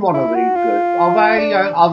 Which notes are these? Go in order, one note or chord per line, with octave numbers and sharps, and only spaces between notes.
E4
F#4
F4
D4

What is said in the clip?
one of these groups? Are they uh, are